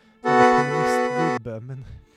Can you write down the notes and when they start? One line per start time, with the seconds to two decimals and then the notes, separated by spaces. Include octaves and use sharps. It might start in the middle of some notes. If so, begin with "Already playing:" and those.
0.25 B3 F#4 A4
0.39 B4
0.54 B4
0.70 B3 F#4 A4
1.15 B3 F#4 A4